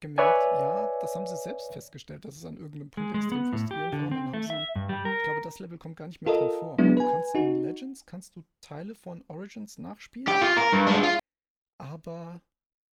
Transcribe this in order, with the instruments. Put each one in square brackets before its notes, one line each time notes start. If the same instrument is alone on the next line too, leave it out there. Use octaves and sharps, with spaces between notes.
[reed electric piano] B4 C#5 D5 E5 G#5
[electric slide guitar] G#3
G#3
B3
A2
G4
D3
C4
A3
E5
G2
G3
A#4
[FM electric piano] F4 A4 A#4 D#5
F#3 G#3 B3 D4 E4
B4 G#5
D#4 F#4
[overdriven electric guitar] G4
F4
A#4
G2
G#3 D4
F4